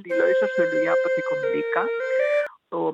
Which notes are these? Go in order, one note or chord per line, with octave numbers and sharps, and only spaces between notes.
C5
A#4
C5
D5